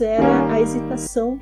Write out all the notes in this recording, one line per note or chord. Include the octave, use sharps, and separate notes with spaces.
D#3 G3 A#3 C#4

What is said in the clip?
era a hesitação